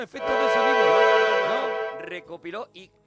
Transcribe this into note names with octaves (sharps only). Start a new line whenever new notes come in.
A4 B4 C#5 E5 G5